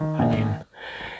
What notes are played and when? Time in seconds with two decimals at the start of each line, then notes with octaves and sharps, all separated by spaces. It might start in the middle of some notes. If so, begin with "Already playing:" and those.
Already playing: D#3
0.19 A#1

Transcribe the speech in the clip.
I mean,